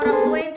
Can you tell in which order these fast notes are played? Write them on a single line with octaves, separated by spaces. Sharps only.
A4 B3 G#4 C5